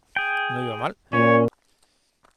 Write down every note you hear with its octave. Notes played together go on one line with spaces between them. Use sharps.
G#4 G5
A#2 C#4 C#5